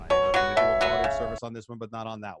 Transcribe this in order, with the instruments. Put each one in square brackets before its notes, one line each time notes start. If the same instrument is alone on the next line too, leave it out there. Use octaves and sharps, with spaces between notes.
[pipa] B2 [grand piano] C#5
[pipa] F#3 B3 F#4
[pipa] B2 [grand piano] E5
[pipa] F#3 B3 F#4
C#3